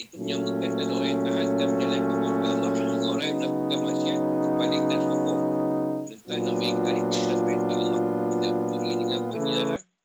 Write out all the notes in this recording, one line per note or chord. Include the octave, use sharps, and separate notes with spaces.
A#2 F#3 A3 C#4
C#3 F#3 B3 D#4
A#2 F#3 B3 D4 F4
C#3 E3 A3